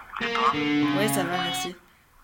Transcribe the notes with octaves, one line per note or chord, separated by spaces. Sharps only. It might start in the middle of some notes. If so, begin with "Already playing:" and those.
A#3
D3
C#3
F#4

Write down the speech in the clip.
Et toi? Ouais, ça va, merci.